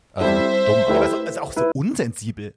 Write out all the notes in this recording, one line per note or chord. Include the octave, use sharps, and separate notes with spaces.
G3 C4 E4 A4 C5 E5
A3 E4 G4 B4
E4 B4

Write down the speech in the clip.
Also wie dumm auch. Ja, aber so, also auch so unsensibel.